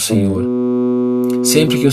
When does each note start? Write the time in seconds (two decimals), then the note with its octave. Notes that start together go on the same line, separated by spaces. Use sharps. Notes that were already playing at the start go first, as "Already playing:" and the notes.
0.10 A2
0.15 G2
0.36 B2
1.67 B2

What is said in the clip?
Senhor. Sempre que o